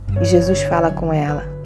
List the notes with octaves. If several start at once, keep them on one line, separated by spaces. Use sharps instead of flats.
C3 C#5
C4 C#5
E4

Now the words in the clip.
E Jesus fala com ela: